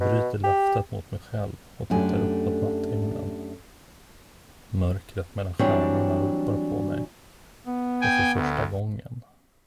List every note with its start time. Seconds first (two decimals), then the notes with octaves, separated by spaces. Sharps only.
0.01 B2
0.44 G4
1.90 F#2 A3 D4 G4 G#5
5.59 E3 F#3 G3 C4 D4 C#5
7.67 B3
8.01 G5 G#5
8.34 D2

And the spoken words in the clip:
bryter löftet mot mig själv och tittar upp mot natthimlen. Mörkret mellan stjärnorna ropar på mig och för första gången